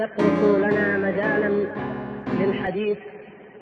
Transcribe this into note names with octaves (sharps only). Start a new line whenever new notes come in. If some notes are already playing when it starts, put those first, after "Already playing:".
F#2 D3 F3 G#3 D#4
D4
C#4
D4
G2 E3 G3
G2 E3 G3 C#4
C#2 B2 G#3
C#2 B2 G#3 C4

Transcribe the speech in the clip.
يتركوا لنا مجالا للحديث